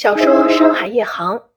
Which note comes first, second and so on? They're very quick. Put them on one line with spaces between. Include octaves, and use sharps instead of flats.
G#4 D#4 E5 C5 E4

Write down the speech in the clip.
小说《深海夜航》